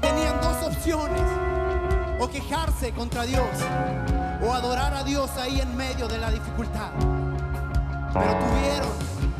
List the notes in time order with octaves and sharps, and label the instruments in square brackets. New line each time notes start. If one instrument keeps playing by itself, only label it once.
[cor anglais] B3 [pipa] D#5 A#5 [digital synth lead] E5
[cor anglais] F4 [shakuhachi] F#4
[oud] G3 C5 [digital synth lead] F#5
[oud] F3 C4 D5
[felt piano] C#3 F#4
[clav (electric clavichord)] F#2 [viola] D3 E3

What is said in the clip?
tenían dos opciones, o quejarse contra Dios, o adorar a Dios ahí en medio de la dificultad. pero tuvieron,